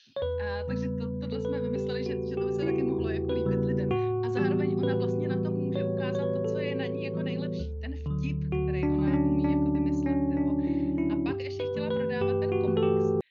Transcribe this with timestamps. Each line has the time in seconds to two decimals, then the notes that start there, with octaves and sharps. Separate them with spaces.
0.16 C#5
0.22 E2 B4
0.68 C#3 G3 B3
1.14 E2
1.32 A4
1.45 B4
1.60 C#3 G3 B3
1.76 G4
2.06 E2 F#4
2.37 G4
2.52 C#3 G3 B3
2.63 E4
2.68 F#4
2.98 E2
3.29 B4
3.45 C#3 G3 B3
3.91 A2 F#4
4.37 E3 G3 B3 G4
4.83 A2 B4
5.29 E3 G3 B3
5.76 A2 C#5
5.98 C#5
6.15 C#5
6.21 E3 G3 B3 B4
6.45 A4
6.68 A2
7.14 E3 G3 B3
7.60 D2
8.06 D3 F#3
8.52 D2 F#4
8.83 D4
8.98 D3 F#3
9.08 C#4
9.14 D4
9.44 D2 D4
9.75 D4
9.91 D3 F#3
10.06 C#4
10.37 D2 D4
10.67 E4
10.83 D3 F#3
10.98 E4
11.29 G2 G4
11.60 B4
11.75 E3 A3
11.90 B4
12.21 G2 G4
12.52 F#4
12.67 E3 A3
12.77 A4
12.83 G4